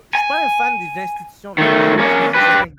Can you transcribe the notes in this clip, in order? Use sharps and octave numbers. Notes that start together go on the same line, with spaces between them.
G#5
D#3 A3
A#3 C#4
G4 B4